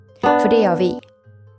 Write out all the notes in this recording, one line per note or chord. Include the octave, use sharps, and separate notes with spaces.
B3 D4